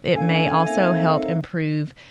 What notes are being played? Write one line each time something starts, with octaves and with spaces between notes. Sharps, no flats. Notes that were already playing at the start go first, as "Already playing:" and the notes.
A#3 C#4 D4 A4 F5 G#5
A#3 C4 D#4 E5